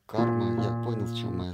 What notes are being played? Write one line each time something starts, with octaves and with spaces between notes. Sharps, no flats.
A#2
A#2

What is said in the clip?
карма, я понял, в чем моя